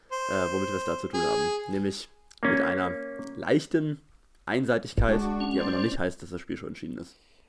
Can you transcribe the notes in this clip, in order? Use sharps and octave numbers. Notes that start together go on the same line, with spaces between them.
C5
G#4
A#3 C#4
G#3 D4 F#4
C#4
C5 D5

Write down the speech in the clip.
äh, womit wir es da zu tun haben. Nämlich mit einer leichten Einseitigkeit, die aber noch nicht heißt, dass das Spiel schon entschieden ist.